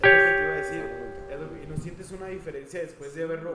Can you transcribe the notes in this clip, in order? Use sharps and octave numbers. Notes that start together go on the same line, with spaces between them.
G4 C#5